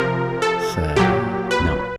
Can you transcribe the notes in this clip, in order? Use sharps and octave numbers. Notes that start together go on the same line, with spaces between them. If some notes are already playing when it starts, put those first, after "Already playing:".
Already playing: C3 F3 A#4
A4
A#2 F#3 G4
B4